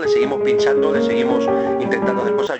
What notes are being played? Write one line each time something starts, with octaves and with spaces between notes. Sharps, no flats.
G#4
G#3
G#3
G#3
C#4
A#3
A#3
C#4
G4
G4
G3
G3
G#3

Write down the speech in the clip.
Le seguimos pinchando, le seguimos intentando hacer cosas.